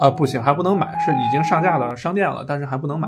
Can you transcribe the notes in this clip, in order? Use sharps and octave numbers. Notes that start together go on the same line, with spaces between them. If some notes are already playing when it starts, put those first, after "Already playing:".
Already playing: E3 F#5
E4
A#2
G3
E3 G5
E3 G#5
G5
G#3
G#5
D#4
G#3